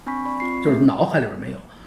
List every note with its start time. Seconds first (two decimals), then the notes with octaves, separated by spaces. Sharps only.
0.06 C4 D4 G#5 B5 C#6 B6
0.25 D5 B5 C#6
0.40 C4 F4 C7
0.68 A3 A#3 C4 C#4 G#4 E5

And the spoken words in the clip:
就是脑海里边没有。